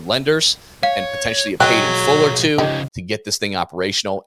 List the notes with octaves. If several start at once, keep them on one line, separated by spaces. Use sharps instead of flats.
C#5 F5
B1 F#3 G#4 D#5 F5 G5 F#6
C#3 F3 D#4 G4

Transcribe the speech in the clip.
lenders and potentially a paid in full or two to get this thing operational.